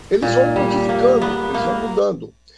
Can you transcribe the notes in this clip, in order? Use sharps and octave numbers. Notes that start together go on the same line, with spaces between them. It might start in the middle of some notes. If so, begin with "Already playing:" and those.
A#2
G3
A#3
B3
A#3